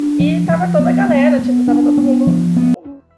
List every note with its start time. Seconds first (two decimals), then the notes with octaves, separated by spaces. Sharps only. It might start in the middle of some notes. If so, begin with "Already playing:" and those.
Already playing: D4
0.20 F3
0.49 F3
0.79 B3
1.09 B3
1.39 B3
1.68 D4
1.97 B3
2.27 F3
2.56 B3